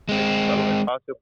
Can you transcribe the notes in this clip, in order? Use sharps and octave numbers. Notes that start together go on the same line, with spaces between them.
G#3 C4